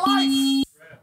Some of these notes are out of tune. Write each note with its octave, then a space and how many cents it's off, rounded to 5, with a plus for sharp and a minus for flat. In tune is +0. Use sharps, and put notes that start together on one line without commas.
C#4 -40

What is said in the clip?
life?